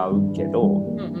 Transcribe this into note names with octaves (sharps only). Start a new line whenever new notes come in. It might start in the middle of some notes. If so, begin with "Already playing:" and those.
Already playing: G3
G2
E3
G3
A#3